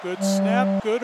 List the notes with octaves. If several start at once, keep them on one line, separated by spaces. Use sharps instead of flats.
G3